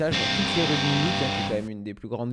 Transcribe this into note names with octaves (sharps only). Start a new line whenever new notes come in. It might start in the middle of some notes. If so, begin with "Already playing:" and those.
G2 C4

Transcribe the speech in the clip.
dans toutes les rues de Munich, hein, qui est quand même une des plus grandes